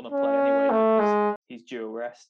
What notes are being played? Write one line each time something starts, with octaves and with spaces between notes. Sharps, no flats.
C#4
A3
G#3